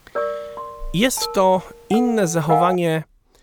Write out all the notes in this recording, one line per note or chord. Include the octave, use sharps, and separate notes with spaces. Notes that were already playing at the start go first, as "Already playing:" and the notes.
A#4 D5 C#6 D#6
C6
A#4 A5
A4 F#5
A#4 D#5 F5 F#5 G#5